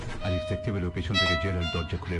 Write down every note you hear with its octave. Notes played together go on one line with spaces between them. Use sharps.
D#5
E5
F5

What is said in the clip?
অ্যালেক্স দেখতে পেল পেছন থেকে জেরাল দরজা খুলে